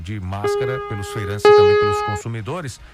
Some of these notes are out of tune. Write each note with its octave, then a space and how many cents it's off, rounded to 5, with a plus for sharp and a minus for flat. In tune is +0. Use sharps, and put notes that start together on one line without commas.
G#4 -30
G#4 +5